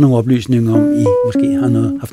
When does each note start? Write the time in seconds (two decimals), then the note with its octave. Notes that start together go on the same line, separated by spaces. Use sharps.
0.75 D4
1.06 B4
1.35 C#4